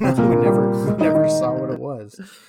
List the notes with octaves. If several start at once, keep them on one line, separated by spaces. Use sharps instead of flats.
C3 C4
A#2 A#3
A#2 A#3
G3
G#3
D#3 D#4
D#3 D#4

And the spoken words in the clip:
know, we never box? we Yeah. never saw what it was,